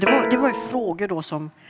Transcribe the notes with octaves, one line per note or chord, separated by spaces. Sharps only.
A3 A#3 E4 A#4 B4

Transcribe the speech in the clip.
Det var, det var ju frågor då som